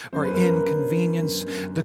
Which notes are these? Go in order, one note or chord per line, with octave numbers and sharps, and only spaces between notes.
F#2 C5
B4
A#4
F#2 B4
D3
D3
F#2
F#2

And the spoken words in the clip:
or inconvenience. The